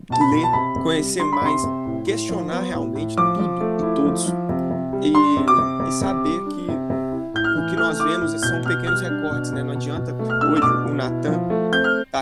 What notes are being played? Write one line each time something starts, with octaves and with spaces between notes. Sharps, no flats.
B2 A5
B5
B2
A5
C3 B5
C3
G3
D4 C6
B5
C3 C6
C3
A2
A2
F3
B3
A2
A2
F3 D6
F3
A3
E4
F3
F3
C3
C3
G3
D4 C6
C3
D6
C3
C3
C3
G3
D4
C3
C3
E4
A2 G6
F6
E3
A3 F6
E4 D6
A2
B2 G6
B2 F6
G3 F6
D4
B2
B2
B2
B2
A3
F6
D4 E6
E6
B2 D6
B2
E4
F3
A3
C4 G6
F6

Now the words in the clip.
ler, conhecer mais, questionar realmente tudo e todos e, e saber que o que nós vemos são pequenos recortes, né? Não adianta hoje o Natan tá